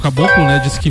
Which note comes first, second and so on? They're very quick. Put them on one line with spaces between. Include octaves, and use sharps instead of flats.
B4 C#5 F#5 G5